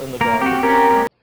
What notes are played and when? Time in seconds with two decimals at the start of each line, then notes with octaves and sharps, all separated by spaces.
0.21 A#3 A#4
0.42 C4 F#4 G4
0.63 C4 C#4 G4 A#4
0.91 G#3 A#3 G4